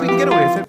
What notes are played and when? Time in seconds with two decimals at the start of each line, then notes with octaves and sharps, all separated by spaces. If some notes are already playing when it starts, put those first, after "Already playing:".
Already playing: F2 E3
0.08 G4
0.31 F4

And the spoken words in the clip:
we can get away with it,